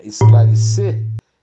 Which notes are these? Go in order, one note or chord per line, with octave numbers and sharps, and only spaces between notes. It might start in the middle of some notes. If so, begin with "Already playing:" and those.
A2